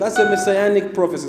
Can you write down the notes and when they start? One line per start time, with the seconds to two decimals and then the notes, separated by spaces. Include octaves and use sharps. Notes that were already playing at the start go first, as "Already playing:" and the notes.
0.16 F#5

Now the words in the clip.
That's a messianic prophecy.